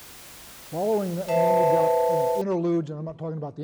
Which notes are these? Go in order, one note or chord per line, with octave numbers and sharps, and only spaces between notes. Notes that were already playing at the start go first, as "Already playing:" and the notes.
B4 C5 E5 A5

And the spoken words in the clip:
Following that, and then you've got you know interludes, and I'm not talking about the